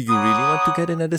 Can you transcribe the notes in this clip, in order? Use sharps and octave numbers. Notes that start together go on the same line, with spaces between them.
C#5 F#5 A#5 B5 D6 D#6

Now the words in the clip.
you really want to get another